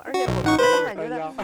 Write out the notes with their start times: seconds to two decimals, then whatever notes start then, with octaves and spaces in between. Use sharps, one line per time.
0.14 F#4
0.27 B1
0.44 A1 D#4 F#5 C#6
0.59 B4 C5 B5